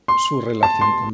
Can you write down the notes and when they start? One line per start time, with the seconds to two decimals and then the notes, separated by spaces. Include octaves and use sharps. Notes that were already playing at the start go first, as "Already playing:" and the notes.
0.08 C6
0.63 A5
0.81 C6